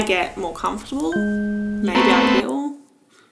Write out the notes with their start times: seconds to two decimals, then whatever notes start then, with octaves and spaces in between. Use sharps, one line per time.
1.12 G#3 G6
1.95 A3 B3 C4 A#5 C#6